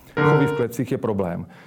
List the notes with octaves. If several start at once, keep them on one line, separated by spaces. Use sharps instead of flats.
D3 A#4